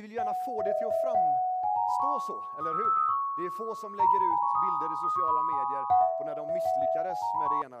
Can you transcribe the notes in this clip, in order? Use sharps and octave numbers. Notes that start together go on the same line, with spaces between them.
F#5
E5
D#5
E5
F#5
G#5
A#5
B5
C#6
D#6
E6
E6
D#6
C#6
A#5
B5
A#5
G#5
C#6
D#6
D#6
C#6
B5
G#5
F#5
E5
E5
F#5
E5
F#5
G#5
A#5
B5
C#6